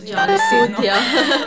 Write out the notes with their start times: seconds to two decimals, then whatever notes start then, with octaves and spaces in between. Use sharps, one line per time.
0.17 G5
0.28 G4
0.39 A5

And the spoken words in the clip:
Ja, dobesedno. tudi, ja.